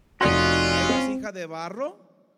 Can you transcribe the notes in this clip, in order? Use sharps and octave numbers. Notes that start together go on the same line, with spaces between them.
F1 C#4 D#4 F4 F#4 D5 C6
C4